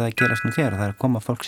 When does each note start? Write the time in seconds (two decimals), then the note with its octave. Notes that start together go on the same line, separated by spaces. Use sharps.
0.17 E6 F#6 G#6 B6 D#7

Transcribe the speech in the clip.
það að gerast nú þegar og það er að koma fólk